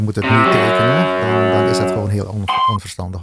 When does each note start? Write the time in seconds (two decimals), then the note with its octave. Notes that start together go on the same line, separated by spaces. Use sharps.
0.24 C3
0.46 F#2 F#3
2.49 C6